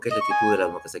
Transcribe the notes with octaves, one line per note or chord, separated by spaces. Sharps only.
D#5
C#6
G#5